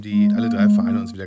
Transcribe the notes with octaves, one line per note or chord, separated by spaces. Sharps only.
G#3
A#3
G#3
A#3